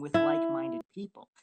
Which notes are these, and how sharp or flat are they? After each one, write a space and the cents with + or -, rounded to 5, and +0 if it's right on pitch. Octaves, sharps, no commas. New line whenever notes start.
E4 +10